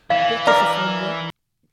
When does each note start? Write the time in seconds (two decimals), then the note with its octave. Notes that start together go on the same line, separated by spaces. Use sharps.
0.10 E3 F5
0.47 A#4 D5